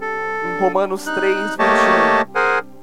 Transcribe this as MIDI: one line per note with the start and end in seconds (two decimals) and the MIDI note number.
0.01 0.72 69
1.06 1.55 63
1.06 1.55 90
1.59 2.22 57
1.59 2.22 58
1.59 2.22 67
1.59 2.22 73
1.59 2.22 75
1.59 2.22 81
2.35 2.59 68
2.35 2.59 70
2.35 2.59 72
2.35 2.59 78
2.35 2.59 80